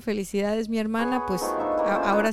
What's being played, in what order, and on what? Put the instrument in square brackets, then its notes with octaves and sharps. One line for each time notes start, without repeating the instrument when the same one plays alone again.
[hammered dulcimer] B3 G#4 B4 C#5
D#3 F3 A3 F#4
D4 D#4 E5
E3 A#3 D6
A2 C#4 F4 C5
D#4 B4 C#5 D5